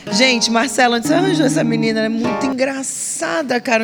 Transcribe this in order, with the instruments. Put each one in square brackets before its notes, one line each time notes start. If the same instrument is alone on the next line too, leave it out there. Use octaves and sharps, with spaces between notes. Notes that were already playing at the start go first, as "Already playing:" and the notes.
[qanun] G#3 A#3
[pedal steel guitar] D#3 [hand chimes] C#4 D4
[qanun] G3 G#3 [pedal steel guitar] F4 A5 C#6